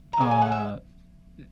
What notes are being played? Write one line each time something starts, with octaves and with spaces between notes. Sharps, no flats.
A#5
C#3 G#5
G#5
G#3 F#5
E5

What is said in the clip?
呃，